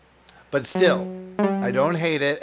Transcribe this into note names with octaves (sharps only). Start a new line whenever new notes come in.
F#3
G#3
G3